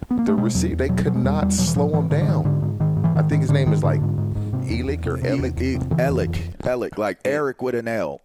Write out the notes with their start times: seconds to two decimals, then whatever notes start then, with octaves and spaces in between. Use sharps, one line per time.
0.11 B3
0.19 A#3
0.28 A3
0.37 B2 G#3
0.55 E2 F#3
0.72 E2
0.89 B2 F#3
1.06 B2 F#3
1.15 G#3
1.24 E2 G3
1.41 E2 G3
1.58 B2 F#3
1.67 E3
1.76 G#2 F3
1.93 G#2 E3
2.10 G#2 D3
2.21 D3
2.28 G#2 D#3
2.45 G#2 D3
2.62 G#2
2.80 G#2 D#3
2.97 G#2
3.04 E3
3.14 G#2 D#3
3.31 G#2 D#3
3.49 G#2 D3
3.66 G#2 D#3
3.84 G#2 D3
4.01 G#2
4.18 G#2
4.35 G#2
4.53 C3
4.70 E2
4.88 E2
5.06 C3
5.22 C3
5.40 E2
5.57 E2
5.75 C3
5.91 C#3 E3
6.09 F2
6.26 F2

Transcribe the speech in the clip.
the receiver, they could not slow him down. I think his name is like Elick or Elick. E- Elick, Elick, like Eric with an L.